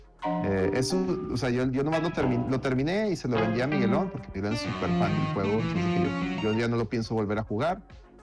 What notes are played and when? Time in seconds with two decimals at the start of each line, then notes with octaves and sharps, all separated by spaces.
0.22 F3 D4 D#5 F#5 A#5 C6
0.59 D4 G4
0.90 C4
1.09 F#4
1.92 E4 E5 G#5
2.21 B1 G2
3.35 C#3 F3 G#4
3.72 G3 G4
4.51 D4
4.65 F#2
4.85 F3
5.04 D#3
5.44 A3
5.59 E3
5.76 F3
6.04 C#4
6.22 F#3
6.38 A#5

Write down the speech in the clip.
Eh, eso, o sea, yo, yo nomás lo, termin- lo terminé y se lo vendí a Miguelón porque Miguelón es súper fan del juego. Entonces dije yo, yo ya no lo pienso volver a jugar.